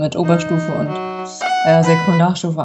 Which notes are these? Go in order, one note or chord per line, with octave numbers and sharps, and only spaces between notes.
D#4
F#3
F#5
B4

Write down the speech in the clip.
mit Oberstufe und äh, Sekundarstufe